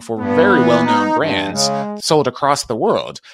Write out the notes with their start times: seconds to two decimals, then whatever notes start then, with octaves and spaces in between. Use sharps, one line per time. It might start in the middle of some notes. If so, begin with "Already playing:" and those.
0.19 G2 B3
0.52 E3
0.85 D#4
1.18 G2
1.51 C#3 G#3